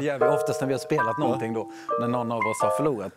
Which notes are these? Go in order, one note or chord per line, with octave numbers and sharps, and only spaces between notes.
A4 A#4 D#5 F#5 C6 F6
B5 D6 G6
E4 G5
A#4 D5 D6
B5 C6 C7
C5 D#5 F5 A5 D6